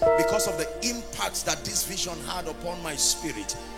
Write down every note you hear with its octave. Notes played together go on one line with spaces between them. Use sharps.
A#4 E5